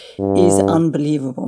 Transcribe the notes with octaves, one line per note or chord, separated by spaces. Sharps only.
G2